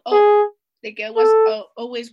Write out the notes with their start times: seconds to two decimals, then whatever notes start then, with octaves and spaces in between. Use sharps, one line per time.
0.12 G#4
1.16 A4